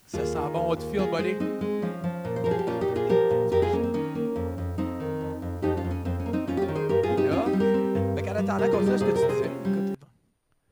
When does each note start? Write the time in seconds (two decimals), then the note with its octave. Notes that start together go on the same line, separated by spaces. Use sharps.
0.13 D#2 F4 G#4
0.36 D#3
0.56 D#2
0.77 D#2
0.99 G#3 F4 G#4
1.19 G#3 G#4 C5
1.40 G#3 C4 D#4
1.61 G#3
1.82 F3 C#4
2.04 F3
2.25 A#2
2.36 C5
2.44 F3 A#4
2.51 G#4
2.59 G4
2.67 A#2 C#4 F4
2.81 D#4 G4
2.88 A#2
2.95 F4 G#4
3.09 F3 G4 A#4
3.31 A#2
3.52 F2 G4 A#4
3.62 F4 G#4
3.73 A#3 C#4
3.84 C4
3.94 D#3 C#4
4.15 A#3
4.36 F2
4.58 F2
4.78 F2 C4 D#4
5.00 D#3
5.21 F2
5.42 F2
5.62 F2 D#4 G4
5.77 C#4 F4
5.84 F2
5.91 C#4
6.05 F2 C4
6.20 C#4
6.26 A#3
6.33 C4 D#4
6.47 F2 C#4 F4
6.57 G4
6.62 C#4 F4
6.68 D#3
6.75 G#4 C5
6.89 G2 G4 A#4
7.03 F4 G#4
7.10 C4
7.17 D#4 G4
7.31 C4 C#4 F4
7.46 D#4 G4
7.53 G3
7.60 G4 A#4
7.74 C4
7.95 G2
8.17 G2
8.38 G3
8.58 C3 G4 A#4
8.73 F4 G#4
8.79 G3
8.86 D#4 G4
9.01 C3 F4 G#4
9.14 G4 A#4
9.22 C3
9.29 G#4 C5
9.43 C3 C#4 F4
9.65 G3